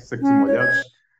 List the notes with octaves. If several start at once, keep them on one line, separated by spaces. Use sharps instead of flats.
C#4
C#5
G#6